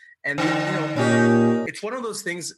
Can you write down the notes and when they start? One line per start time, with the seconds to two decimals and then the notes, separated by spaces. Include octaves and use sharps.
0.38 D3
0.96 A#2 C#4 D#4 G4